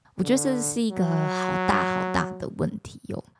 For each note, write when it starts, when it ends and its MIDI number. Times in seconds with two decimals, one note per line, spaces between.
0.22 0.77 50
0.91 2.50 54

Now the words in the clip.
我觉得这是一个好大好大的问题哟。